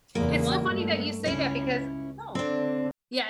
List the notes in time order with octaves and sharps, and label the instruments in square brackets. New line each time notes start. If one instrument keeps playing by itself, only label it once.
[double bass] E2 C#3 [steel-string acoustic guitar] G#3 A#3
[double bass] G2 A3
[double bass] C#2 [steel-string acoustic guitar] C#4 E4 C#5
[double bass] D3 [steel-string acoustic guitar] C4 D4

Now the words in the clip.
The it's so funny that you say that because no. Yeah.